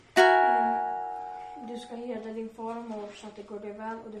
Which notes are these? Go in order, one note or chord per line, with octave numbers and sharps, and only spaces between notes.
E4 F#4 A#4 G#5